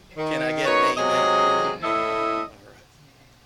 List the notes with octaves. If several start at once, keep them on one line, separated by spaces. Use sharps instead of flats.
D#3
F#2 D#4 B4 C#5
C3 F#3 G#3 G#4 D#5
A2 E4 A4 D#5 E5